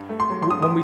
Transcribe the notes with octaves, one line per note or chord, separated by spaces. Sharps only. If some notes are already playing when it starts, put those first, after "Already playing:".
Already playing: G2
A3
C6
F#3
C6
G2 D#6
D#6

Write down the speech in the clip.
w- when we